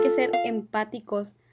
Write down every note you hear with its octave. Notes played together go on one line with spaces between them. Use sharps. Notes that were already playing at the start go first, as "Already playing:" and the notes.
Already playing: F4 A4
F5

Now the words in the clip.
que ser empáticos